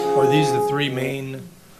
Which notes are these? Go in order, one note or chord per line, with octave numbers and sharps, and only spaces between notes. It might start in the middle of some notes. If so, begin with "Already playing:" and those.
Already playing: C#3 F3 G#4
B2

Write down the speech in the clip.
Or are these the three main